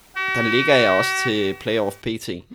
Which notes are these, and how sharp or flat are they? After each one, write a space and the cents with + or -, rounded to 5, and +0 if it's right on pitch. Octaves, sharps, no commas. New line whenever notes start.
F#4 +45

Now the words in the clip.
der ligger jeg også til Playoff PT.